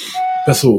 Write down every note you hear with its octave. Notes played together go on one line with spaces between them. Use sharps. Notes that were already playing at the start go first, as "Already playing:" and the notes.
F#5